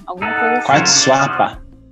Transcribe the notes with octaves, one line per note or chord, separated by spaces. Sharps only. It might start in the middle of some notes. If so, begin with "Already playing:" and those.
D#4 A4 D#5 F#5 A5
C#3 F4 A#4 C5 C#5
D5
F#4 C6 D#6 F6